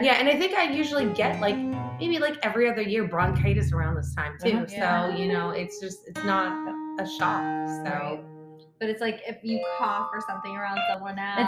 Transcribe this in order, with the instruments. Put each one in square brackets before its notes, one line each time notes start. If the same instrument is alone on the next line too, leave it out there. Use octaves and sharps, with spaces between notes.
[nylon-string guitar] D4
G#4
F3
G5
C4
B2
[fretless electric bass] E2 A#2 C#3
[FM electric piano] A3
A#6
G4
G#4
[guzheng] D#4
D#3
[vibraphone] C5 D#5 F5
A5 D6 D#6
[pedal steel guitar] F5